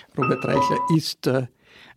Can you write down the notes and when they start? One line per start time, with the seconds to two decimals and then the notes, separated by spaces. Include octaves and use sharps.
0.22 D#6 E7
0.52 C#5 B5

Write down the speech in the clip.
Robert Treichler ist äh